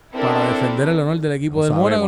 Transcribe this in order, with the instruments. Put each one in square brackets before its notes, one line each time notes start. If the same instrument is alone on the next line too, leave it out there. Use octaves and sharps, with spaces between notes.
[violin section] C4 D4 E4 A4 A#4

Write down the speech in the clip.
para defender el honor del equipo del Mónaco.